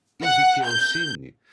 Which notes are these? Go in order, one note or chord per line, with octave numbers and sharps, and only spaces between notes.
F#5
G6